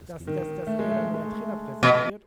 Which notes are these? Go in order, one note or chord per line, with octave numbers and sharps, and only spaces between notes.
D#3
A3
G#3
A3
A3
G#3
A3
B2